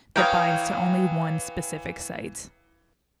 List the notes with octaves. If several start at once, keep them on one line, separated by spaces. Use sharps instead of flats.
E3 C#5 F5 G5 A#5 D#6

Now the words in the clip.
that binds to only one specific site.